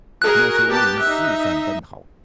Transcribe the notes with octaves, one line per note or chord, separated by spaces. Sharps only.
F#4 G#4 A#4 F#6
B3 G4 A5
D#4 E5